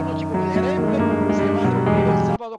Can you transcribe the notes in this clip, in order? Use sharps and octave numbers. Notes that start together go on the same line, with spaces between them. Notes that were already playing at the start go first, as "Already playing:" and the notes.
Already playing: F#2 D#3
D#3
D#3 F#3
F#2 F#3
D#3 A#3
G#3
A3
G2 A#3
G#3
G2 G3
G#3
G2 G3
B2 F#3
G3
E2 G#3
G3
E2 G3